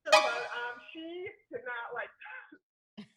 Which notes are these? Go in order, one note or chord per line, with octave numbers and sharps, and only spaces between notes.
D#5 G#5 B5 C#6 D6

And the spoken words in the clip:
but um, she did not like that.